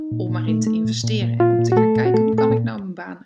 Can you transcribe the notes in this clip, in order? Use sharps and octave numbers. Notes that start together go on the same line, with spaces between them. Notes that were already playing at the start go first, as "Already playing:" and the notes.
Already playing: D#4
A#2
A#2
A3
A3
A#2
A#2
A#2
A#2 F4
A#2
F#4
A3 A4
A#2
F#4
A3 A4
A#2
A4
A#2